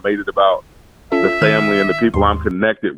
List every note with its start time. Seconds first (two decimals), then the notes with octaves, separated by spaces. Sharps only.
1.12 C#4 F4 A4 E5
1.41 D#3 F6 D#7
2.14 D#2 G#2 C6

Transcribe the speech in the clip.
made it about the family and the people I'm connected